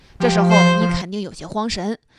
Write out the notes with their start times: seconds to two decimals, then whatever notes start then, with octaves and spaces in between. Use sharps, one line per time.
0.20 F3 G4
0.35 F3
0.50 C5
0.81 F3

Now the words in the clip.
这时候你肯定有些慌神。